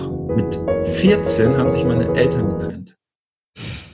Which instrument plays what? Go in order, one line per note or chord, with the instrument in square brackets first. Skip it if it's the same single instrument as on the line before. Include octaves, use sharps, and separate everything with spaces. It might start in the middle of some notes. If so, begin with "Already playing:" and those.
Already playing: [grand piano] F#1 C#3 E3 F#4
E2
E2 G#4 B4
F#1
F#1 A#4 C#5
E2
E2 G#4 B4
E3 A#4 C#5
C#3 G#4 B4
E2 A#4 C#5
E3 B4
C#5
F#1 G#4 B4
E3 G#4 B4
F#1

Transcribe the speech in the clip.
mit 14 haben sich meine Eltern getrennt.